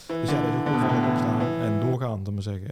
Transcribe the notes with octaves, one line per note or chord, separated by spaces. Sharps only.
E3
D3
D3
B2
A2
B2
E3
E3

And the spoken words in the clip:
Dus ja, dat is ook gewoon vallen en opstaan en doorgaan, zal maar zeggen.